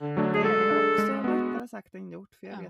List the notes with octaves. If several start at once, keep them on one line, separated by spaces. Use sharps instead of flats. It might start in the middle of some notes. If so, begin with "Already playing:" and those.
Already playing: D3
F#3 A3 D4
G#4
G#3 A4
D4 G#4
G#3
B3 F#4